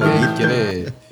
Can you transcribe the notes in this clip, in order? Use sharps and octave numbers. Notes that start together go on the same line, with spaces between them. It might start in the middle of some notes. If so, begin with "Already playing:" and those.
A2 E3 A3 F6
G6
G6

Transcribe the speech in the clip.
pollito. ¿Quiere,